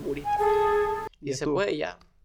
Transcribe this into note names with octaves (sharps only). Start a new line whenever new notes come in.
G#5
G#4 A4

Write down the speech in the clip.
humorístico, digamos. Y, se puede ya.